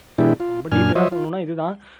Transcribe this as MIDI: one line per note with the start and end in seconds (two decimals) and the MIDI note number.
0.18 0.33 47
0.18 0.33 52
0.18 0.33 56
0.18 0.33 62
0.18 0.33 64
0.18 0.33 67
0.40 0.60 65
0.72 0.92 42
0.72 0.92 46
0.72 0.92 62
0.72 0.92 80
0.72 0.92 89
0.95 1.08 53
0.95 1.08 54
0.95 1.08 72
0.95 1.08 73
0.95 1.08 75
0.95 1.08 76
1.12 1.25 65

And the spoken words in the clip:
ரொம்ப- ரொம்ப டீட்டெயிலாக சொல்லணும்னா இதுதான்.